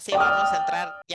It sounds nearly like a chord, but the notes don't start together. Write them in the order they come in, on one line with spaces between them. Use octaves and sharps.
D5 G5 D#6 F6